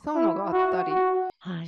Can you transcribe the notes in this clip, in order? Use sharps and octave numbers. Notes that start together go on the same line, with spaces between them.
E4
F#4
F#4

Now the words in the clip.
そういうのがあったりはい。